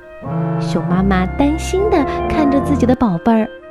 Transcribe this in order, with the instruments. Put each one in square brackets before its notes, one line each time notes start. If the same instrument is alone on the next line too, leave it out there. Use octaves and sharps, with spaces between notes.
[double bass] C#3 E3
C2
[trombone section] E2 F4
[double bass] D2
F1 E3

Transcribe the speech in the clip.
熊妈妈担心的看着自己的宝贝儿，